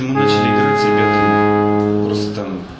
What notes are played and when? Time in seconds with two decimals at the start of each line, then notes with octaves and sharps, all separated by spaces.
0.16 G#2 G#4
0.80 G#2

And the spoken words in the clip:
мы начали играть с ребятами. Просто там